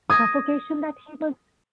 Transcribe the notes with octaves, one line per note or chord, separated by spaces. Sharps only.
D#6 G#6 A#6